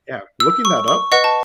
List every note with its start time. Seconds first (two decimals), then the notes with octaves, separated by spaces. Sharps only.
0.40 E6
0.65 C#6
0.88 C#6
1.12 B4 D#5 F#5 C#6
1.24 A5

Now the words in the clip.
yeah, looking that up,